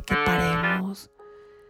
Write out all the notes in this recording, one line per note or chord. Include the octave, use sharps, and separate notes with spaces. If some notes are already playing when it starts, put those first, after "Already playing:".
D3
E3 G3 D4 F4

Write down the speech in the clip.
que paremos,